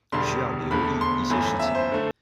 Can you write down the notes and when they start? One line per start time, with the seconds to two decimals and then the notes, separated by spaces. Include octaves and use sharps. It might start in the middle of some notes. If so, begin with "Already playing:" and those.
0.12 E1 E2 D3 G3 C6
0.71 E2 D3 A3 B5
1.01 C6
1.30 G1 F#2 E3 A3 B5
1.45 B5
1.59 E5
1.75 C5
1.92 D3 A3